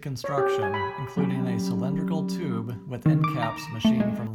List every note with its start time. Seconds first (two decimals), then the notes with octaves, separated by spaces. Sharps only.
0.24 C#5
0.38 G4
0.62 G#5
0.74 B5
1.17 F#3 G3 C#4 G5 G#5
3.06 D#3
3.24 D6
3.43 A#5
3.58 E7
3.85 A3
4.00 G#3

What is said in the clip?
construction, including a cylindrical tube with end caps machined from